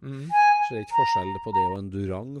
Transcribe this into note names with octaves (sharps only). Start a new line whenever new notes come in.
G#5
A#5
A#5